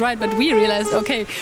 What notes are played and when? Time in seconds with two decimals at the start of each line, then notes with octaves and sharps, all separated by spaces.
0.21 A4
0.52 A4
0.85 G#4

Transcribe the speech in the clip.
right. But we realized, okay,